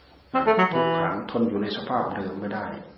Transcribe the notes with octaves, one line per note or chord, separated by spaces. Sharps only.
C4
A3
F#3
E3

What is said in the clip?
ทุกขังทนอยู่ในสภาพเดิมไม่ได้